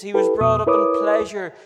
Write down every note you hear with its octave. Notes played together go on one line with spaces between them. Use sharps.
E4 G4 A4 B4
F2 B2 D#6
E4 A#4 B4 C#5 D6 D#6